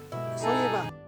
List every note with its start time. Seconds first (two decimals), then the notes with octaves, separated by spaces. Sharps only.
0.12 B2 G#3 E4
0.41 D#4 G#4 A4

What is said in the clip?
そういえば、